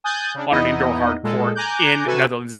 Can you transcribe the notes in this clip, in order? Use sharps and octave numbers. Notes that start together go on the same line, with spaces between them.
G#5 D#6 F#6 G6 A6
C#3 D4
E2 B3 D#4 E4 D#5
A#2 G#3 A4
G#5 A#5 D6 F#6 G6
C3 F#4 A4 B4 G#5 E6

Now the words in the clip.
on an indoor hard court in Netherlands.